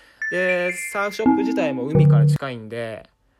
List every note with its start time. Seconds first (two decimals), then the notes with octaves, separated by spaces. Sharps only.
0.22 A6
0.49 D7
0.69 C7
1.26 C4
1.95 D3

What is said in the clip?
で、サーフショップ自体も海から近いんで、